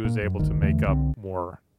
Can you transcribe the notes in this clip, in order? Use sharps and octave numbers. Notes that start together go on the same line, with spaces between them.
A#2
F#2
G1 D2 D#3
E2 D3 E3 A3
C2 D3 F3 C4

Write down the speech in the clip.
was able to make up more